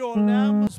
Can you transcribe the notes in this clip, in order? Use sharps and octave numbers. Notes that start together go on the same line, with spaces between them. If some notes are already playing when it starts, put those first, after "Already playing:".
G#3